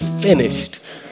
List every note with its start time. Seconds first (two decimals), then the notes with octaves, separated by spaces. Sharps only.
0.01 E3 B3 E4 G4
0.31 D2 C#3 F#3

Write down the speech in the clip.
finished.